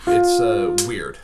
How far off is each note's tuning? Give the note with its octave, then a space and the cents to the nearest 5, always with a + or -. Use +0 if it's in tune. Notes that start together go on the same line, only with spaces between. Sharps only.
F4 +15